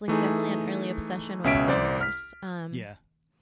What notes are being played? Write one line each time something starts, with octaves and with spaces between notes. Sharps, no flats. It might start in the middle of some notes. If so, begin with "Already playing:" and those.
E3 A3 D#4 G#4
C#2 B2 C#4 E5 B6 D7
C2 C5 D5
F6 B6